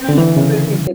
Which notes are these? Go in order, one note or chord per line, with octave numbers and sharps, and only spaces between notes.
D3
E3
C#3